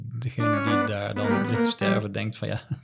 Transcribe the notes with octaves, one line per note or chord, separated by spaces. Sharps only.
D4
C#4
B3 D4
B3
A#3
G3 B3
B3
A#3
G3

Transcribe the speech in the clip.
degene die daar dan ligt te sterven denkt van ja,